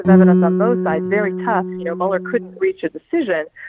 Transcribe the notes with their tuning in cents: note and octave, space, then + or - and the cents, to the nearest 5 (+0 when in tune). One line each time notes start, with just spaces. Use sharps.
F#3 -15